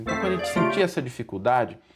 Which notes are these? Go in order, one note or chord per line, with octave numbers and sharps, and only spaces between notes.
F2 A3 A4 C5 B6
G#4
D5 F5
C#3 A3 F4 G4 D7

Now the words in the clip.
Então, quando a gente sentir essa dificuldade,